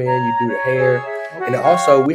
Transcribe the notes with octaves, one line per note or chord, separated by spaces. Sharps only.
C#5 A#5
C#5
G#4 C#5 E6
E5
F#4
C#5 F5 G5 C#6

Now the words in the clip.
in, you do the hair. And also we